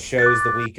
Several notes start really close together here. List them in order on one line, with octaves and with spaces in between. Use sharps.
A6 F#6 D6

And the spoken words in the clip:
shows the week